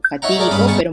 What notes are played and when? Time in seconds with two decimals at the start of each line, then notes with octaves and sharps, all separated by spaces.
0.22 D#4 C#5 E5 F#5 A#5
0.39 G#4 A#4 D5
0.50 G2 C#4 F5 B5 D#6
0.67 D#3 B3 G#4 A5 C#6